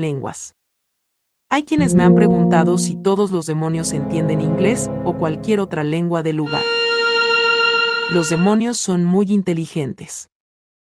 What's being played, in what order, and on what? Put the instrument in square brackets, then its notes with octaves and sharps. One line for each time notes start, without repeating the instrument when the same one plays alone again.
[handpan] F3
A#3
F3
[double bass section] D2 A2 C#3 E3 G#3 C4
[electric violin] A#4 F6